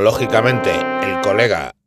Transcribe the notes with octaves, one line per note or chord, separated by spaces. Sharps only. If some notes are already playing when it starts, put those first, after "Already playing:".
F#2 D3 C4